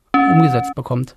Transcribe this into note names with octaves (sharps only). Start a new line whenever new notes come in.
C#4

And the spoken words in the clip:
umgesetzt bekommt.